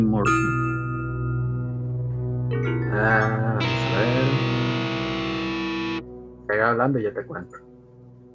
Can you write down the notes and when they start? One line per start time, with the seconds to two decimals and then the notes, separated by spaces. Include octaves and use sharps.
0.25 E4 D#6 F6 E7
2.51 C#4 G#4 A#4
2.63 E4 F4 G4 F6 B6 C#7
2.82 A6
3.08 D#6 E6 G#6 A6 B6 C#7
3.21 G5 D6 E6 F6 B6
3.61 E4 A#4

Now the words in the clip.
Morgan. Ah, vamos a ver hablando y ya te cuento.